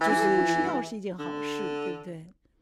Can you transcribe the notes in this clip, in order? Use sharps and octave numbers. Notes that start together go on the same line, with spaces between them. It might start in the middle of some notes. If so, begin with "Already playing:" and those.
E3
D3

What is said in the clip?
就是、因为不吃药是一件好事，对不对？